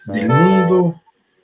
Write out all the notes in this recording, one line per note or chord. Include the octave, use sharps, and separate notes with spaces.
G2
G2 A4
G2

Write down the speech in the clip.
del mundo